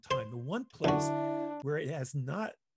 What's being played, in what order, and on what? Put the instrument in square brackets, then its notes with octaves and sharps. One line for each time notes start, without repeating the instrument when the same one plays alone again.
[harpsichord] C5 C6
[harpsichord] F#2 F#4 [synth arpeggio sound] D3 [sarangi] D4 [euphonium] E4